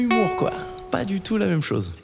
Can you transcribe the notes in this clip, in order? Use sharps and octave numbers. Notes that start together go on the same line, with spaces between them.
F#4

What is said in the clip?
humour, quoi. Pas du tout la même chose.